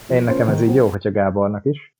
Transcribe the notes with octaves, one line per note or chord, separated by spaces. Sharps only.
F3
A#3 C#4 F4 C5
D#3
F#3 C4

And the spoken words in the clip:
Én nekem ez így jó, hogyha Gábornak is.